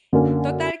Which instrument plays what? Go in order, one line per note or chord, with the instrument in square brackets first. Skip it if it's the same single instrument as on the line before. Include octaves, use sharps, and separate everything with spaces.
[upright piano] F#2 D3 A#3 C#4